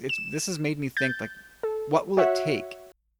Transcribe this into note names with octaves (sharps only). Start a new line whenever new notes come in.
E7
G6 A6
A4
F#4 C#5 E5 F#5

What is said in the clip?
it's this has made me think like what will it take